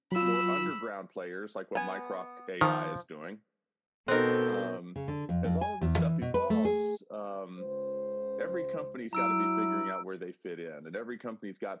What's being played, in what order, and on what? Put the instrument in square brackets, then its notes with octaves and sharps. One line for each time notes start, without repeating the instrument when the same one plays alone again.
[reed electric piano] F#3 F4 [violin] B5 E6
[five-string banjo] B3 G#5
[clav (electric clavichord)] D#3 [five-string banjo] F3
[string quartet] B2 G6 [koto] C4 D#4 A#4 [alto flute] A4 [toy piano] C5 D#5
[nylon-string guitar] C#3
D3
F2
F2
G#5
E2
E3
B2
B4
A3
G#4
[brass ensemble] C#2 C5
[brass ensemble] F#3 E4 [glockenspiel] A#5 E6 D7